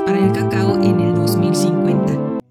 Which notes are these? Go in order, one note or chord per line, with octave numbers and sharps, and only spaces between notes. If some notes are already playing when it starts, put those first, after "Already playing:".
Already playing: E4 G4
G3
A2
A2
A2
G3 D4 F4
A2
A2
A2
G3
D3
G3
G3
A3 C4 E4
D3
A3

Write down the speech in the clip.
para el cacao en el 2050.